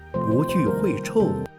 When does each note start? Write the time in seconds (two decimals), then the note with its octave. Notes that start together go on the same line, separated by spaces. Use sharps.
0.14 C3 F3 A3 C5
0.31 C5
0.49 C5
0.67 D#3 G3 A#3 A#4
1.20 C3 D#3 G3 A#3 A4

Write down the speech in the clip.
不惧秽臭